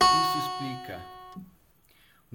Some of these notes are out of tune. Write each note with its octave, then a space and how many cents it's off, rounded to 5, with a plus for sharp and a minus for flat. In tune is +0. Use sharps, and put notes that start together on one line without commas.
F#4 -10